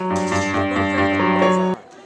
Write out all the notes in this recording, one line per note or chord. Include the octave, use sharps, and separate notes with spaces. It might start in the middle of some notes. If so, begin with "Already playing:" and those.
Already playing: F#3
G2
G2
G2
G2
G2
F#3
F#3 C#5